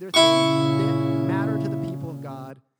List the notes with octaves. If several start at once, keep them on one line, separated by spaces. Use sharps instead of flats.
A#2 C#3 E4 C#6